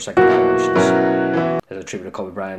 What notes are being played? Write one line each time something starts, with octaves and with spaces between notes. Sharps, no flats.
B2 F#3 A#3 E4 F#4
B2 F#3 C#4 E4 A#4
E3 B3 E4